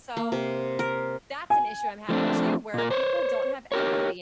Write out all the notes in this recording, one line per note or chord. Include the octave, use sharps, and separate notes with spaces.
A#3
C3
A#4
G#5
F3 A3 C4 D4
A#2 A#4
C5 C#5
G4 A#4 C#5